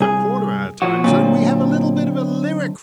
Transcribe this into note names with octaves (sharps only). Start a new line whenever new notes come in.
C2 G#4
F3 F#4
A#2 D3 F#3 C4